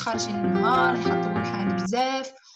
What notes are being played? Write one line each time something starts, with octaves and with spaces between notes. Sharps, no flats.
A#2 F4
F4
F3
G4
A#2 F4
F3 G4
A#2
F3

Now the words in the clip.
خارجين منها رايحة طول حالة بزاف.